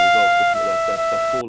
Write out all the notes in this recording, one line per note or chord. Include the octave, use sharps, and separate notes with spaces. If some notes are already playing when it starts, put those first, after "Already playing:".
Already playing: F5
E5
E5